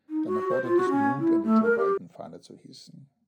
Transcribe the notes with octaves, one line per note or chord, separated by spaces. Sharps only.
D#4
F#4
C5
F4
F#4
C#4
E4
A3
A#4
G4